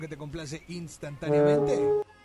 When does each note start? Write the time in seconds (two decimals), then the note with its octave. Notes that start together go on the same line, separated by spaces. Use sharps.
1.26 D3
1.57 G#4